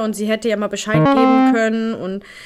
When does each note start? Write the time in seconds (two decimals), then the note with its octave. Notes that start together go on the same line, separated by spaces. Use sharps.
0.94 D#3
1.05 C#4
1.17 C4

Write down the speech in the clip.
Und sie hätte ja mal Bescheid geben können und